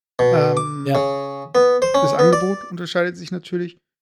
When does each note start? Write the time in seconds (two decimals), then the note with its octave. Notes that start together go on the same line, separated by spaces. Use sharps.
0.19 B2
0.57 D6
0.95 C#3
1.55 B3
1.82 C5
1.94 C#4
2.19 B3
2.33 D5